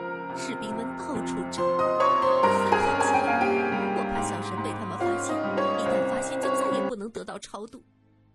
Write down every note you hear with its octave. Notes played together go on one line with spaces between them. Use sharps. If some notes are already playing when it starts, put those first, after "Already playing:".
Already playing: C#2 F3 C4 A#4 A#5
C3
F2
F2
F3 C5 C6
D#5 D#6
C3 C#5 C#6
C5 C6
G2 A#4 A#5
G#4 G#5
C#4
G#5
G5
A#3 F5
G4 G5
G3
G#2
G#2
C#4 F4 F5
D#4 D#5
G3
C#4 C#5
C2 C5
C4
C#4 C#5
G3